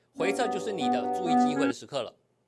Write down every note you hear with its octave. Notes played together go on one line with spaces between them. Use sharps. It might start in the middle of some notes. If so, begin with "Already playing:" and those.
G2 F#3 A#3 C#4
B3
B3
G2 F#3 B3
A#3
B3
C#4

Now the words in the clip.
回撤就是你的注意机会的时刻了。